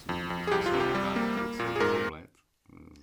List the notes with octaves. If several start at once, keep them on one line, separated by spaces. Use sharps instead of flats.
F2
F2
G#4
C2 G4
F4
C3
G4
G3
A#3
A#3
A#2
G#4
G#2 A#4